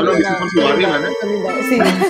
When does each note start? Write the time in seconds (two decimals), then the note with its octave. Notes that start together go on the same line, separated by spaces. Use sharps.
0.10 D6 G6 G#6 C7 C#7
0.56 A4 A#4 C#5 B5 B6 G7
1.48 C4 E6 A6 C#7 E7
1.77 F#3 E5